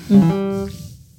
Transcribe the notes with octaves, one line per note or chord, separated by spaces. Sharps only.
C#3
E3
G3